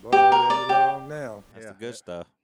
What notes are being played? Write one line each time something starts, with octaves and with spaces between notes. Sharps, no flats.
G4
A#4
D5
G4